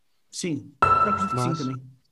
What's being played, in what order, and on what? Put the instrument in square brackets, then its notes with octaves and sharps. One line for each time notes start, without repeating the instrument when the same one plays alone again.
[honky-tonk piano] E6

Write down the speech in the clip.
Sim, eu acredito que sim também.